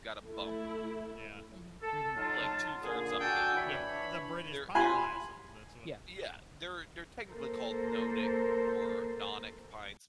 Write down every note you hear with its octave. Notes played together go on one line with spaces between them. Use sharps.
A3 E4
A4
F#3 D#4 F4 A5
A#2 D3 G#4
D4 F#4 A4 G5 G#5
E3 D4 C#5 B5
G#5 B5 C6
A#3 A4 A#4 C5